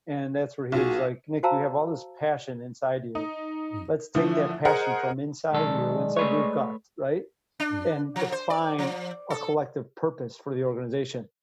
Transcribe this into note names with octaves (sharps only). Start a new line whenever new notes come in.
B1 F4 F#4 G#4
F#4 C5 F5 A5 A#5 E6
D#4
D3 E3 F3 A3
G#4 A#4 C5 D#5 F#5
B1 D#3 G#3 A4 D5
A3 B4 C#5
D4
F3
C5
D5
F3
A4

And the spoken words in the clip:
And that's where he was like, Nick, you have all this passion inside you. Mm. Let's take that passion from inside you, inside your gut, right? Mhm. And define a collective purpose for the organization